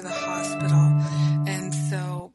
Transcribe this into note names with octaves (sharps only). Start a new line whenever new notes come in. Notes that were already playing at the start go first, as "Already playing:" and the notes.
Already playing: D3 G3
E5
D4 D5
E5
D3
D3